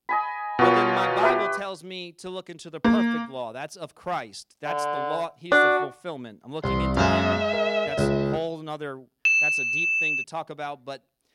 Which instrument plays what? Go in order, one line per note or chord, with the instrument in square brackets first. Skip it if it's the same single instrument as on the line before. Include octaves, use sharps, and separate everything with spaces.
[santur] D#5 G#5 B5
[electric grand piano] B2 F4 [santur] F#4 A#4 C#5
[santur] G4 B4 G5 [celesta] E5
[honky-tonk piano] A#3
[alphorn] D3
[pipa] D4 [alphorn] F#4
[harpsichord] C2 [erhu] C6
[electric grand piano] F#2 [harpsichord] G#3 C5 F5 [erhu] E5
[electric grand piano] A#4
[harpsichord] C#2
[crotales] E7